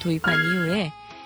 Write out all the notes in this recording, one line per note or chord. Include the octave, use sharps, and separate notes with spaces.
F6 G#6 C7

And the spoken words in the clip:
도입한 이후에